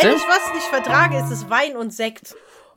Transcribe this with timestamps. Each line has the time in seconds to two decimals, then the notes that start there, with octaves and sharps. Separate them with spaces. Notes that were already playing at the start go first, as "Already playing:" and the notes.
0.03 F4 D#5 E5 A5 C6 D#6
0.46 C#6
0.88 C#3 E4 F5 C#6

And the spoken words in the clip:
Wenn ich was nicht vertrage, ist es Wein und Sekt.